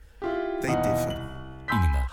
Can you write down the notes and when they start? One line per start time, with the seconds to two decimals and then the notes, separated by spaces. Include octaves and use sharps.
0.22 E4 F4 G4
0.67 D#2 B2 E3 D#4 D#5 F#5
1.07 C2 F#7
1.68 G#5 B5 C6 E6 G6 B6